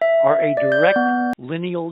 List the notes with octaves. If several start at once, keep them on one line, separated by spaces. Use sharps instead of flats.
E5
D5
G6
B3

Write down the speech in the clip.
are a direct lineal